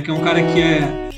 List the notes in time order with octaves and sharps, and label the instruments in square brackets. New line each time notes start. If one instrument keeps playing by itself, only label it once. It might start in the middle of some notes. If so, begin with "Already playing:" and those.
[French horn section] E3 [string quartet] D#4 F#4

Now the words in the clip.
Que é um cara que é